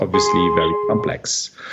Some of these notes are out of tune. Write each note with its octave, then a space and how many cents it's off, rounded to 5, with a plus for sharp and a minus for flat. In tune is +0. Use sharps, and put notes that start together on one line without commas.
G#4 +0 C6 +0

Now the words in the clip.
obviously very complex.